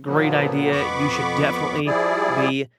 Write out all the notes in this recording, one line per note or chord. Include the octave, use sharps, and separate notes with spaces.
A#2 D3 F3 F#3 A#3 B3
F2 B3 B5 C#6 D6
F3 G3 E4 G#4 D5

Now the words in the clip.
great idea. You should definitely be